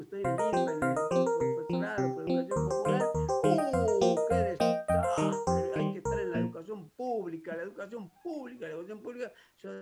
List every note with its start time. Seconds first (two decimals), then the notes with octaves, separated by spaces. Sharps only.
0.24 C3 C5 F5
0.38 A#4 D#5
0.53 F3 C4 G4 C5
0.68 A#4
0.82 C3 C5 F5
0.96 A#4 D#5
1.11 F3 C4 G4 C5
1.26 A#4
1.40 C3 A#4
1.70 F3 C4
1.98 C3 G4
2.27 F3 C4
2.51 C5
2.56 D#2 A#4
2.71 G4 C5
2.85 D#3 G3 C5 F5
3.00 A#4 D#5
3.15 D#2 A#4
3.29 G4 C5
3.44 D#3 G3 C5 F5
3.58 D#5 G5
3.73 F2 C5 F5
3.88 A#4
4.01 F3 A#3 F4 G4 C5
4.17 A#4 D#5
4.30 F2 C5 F5
4.60 F3 A#3 F4 D#5 G5
4.88 F2 D#5 G5
5.03 C5 F5
5.17 D#3 G3 A#4 D#5
5.32 A#4
5.47 F2 G4 C5
5.76 D#3 G3
6.05 C2 A#4
6.34 A#2 F3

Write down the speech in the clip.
estoy en el IMPA, en el profesorado por educación popular. ¡Uh! ¡Qué desastre! Hay que estar en la educación pública, la educación pública, la educación pública. Yo